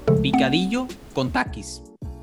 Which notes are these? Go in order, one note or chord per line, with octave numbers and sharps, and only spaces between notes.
C#3 F3 G#3 A3 A4
A3 C4 F#5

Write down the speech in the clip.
picadillo con taquis,